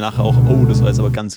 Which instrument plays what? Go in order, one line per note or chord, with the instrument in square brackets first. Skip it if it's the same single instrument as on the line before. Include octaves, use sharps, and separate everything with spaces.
[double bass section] C#2 B2 D3